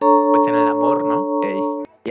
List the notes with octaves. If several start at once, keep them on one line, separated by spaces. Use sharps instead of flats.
D4 A4 C#5 A#5 C#6